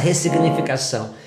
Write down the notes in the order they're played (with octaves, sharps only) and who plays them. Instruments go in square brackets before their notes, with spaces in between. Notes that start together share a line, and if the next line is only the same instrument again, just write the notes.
[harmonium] E3 F3 G#3 A#3 C#4 F4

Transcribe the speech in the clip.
ressignificação